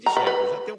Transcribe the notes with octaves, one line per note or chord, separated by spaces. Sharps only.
A#5
B4
B4